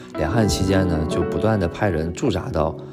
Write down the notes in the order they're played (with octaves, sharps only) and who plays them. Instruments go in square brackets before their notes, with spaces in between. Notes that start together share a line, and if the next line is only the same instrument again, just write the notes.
[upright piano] E4
[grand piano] D3 A3
[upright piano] G4
[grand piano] D3
[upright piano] F#4
[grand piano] F#3 A3
[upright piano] F#4